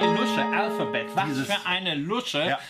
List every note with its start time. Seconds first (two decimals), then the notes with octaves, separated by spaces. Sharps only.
0.01 A3 G#4 D5 A#5 E6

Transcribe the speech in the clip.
die Lusche, Alphabet, was Dieses, für eine Lusche, ja.